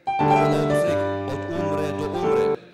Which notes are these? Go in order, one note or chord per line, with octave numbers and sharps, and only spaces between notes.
G5
D2 D3 G3 A5
G5
E5
E5
D5
G2 G3
G2 G3
G4
D2 D3 G3 A4